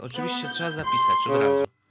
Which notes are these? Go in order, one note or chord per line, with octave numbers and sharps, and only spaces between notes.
B3
G6
C6
C#3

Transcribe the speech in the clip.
Oczywiście trzeba zapisać od razu.